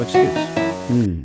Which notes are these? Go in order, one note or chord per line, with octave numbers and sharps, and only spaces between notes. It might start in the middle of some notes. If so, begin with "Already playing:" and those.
Already playing: F#2
E3 F#4
D#4
F#2 E4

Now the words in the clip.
excuse. Hmm.